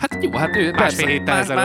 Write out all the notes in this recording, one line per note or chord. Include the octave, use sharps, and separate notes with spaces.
F#2 B6
B6
F3 A6
A#6
F#2 A6
F#2 A#6